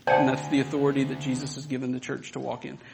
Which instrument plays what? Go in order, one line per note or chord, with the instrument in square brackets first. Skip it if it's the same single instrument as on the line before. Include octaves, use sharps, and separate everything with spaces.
[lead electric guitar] D2 [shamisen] D4 [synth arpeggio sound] C5 F#5 [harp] G#5